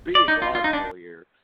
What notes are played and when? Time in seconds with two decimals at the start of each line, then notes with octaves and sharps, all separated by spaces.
0.15 D5
0.28 D#4
0.42 F4
0.55 F4
0.64 D#4
0.73 D4